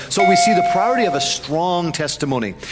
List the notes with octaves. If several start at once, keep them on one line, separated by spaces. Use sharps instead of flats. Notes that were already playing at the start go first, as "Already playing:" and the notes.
F5 C#7